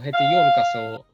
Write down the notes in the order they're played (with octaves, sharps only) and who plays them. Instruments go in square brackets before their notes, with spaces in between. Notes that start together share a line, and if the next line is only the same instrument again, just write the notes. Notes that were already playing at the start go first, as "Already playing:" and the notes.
[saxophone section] F5